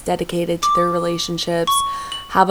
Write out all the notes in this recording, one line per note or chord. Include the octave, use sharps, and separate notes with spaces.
D6
C#6
F#7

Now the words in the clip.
dedicated to their relationships, have